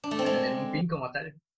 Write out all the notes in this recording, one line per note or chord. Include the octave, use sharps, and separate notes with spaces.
D4
A3
C4
G#3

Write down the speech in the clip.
a tener un fin como tal.